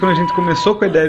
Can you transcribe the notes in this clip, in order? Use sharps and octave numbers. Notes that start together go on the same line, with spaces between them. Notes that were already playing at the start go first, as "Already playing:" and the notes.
B5